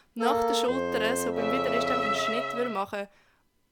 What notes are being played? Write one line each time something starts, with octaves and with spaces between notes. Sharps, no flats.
A#3 A4
F2 C5
C#3 E5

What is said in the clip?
nach der Schulter, so beim Widerrist einfach einen Schnitt würde machen